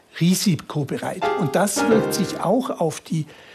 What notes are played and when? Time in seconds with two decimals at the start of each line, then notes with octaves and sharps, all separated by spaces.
1.22 G4 G#4 F5 A5
1.76 C#4 D4 A#4 G#5
1.91 C#2 D#3 G3 C5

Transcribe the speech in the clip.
risikobereit. Und das wirkt sich auch auf die